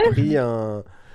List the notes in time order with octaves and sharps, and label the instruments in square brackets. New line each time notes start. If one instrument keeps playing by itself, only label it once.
[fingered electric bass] A#3
B2
A#2
G#3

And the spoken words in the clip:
pris un,